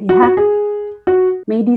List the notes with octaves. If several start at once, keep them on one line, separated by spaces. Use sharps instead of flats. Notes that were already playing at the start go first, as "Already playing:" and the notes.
F#4
F#4
G#4
F#4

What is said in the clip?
Ihak, Medi